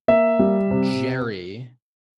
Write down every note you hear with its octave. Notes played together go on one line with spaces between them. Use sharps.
A#3 E5
G3
C3